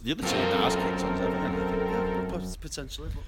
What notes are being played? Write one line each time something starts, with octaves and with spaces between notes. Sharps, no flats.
F#2 C4 F4 A4 A#4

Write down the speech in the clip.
the other team that has kicked on is Everton, I think. Yeah, pot- pot- potentially.